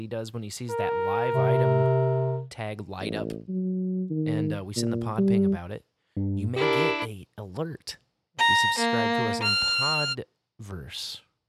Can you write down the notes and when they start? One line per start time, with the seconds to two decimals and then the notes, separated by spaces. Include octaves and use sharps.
0.71 A#4
1.35 C3
3.00 A1
3.49 F#3
4.10 D#3
4.76 A#2
5.18 G3
6.17 G2
6.56 D4 E4 G4 A#4
8.38 A#5
8.79 A#3
9.43 F6